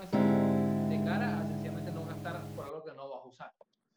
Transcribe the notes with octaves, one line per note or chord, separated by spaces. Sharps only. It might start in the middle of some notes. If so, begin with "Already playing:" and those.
G#2 D3 G#3 C4 E4 G4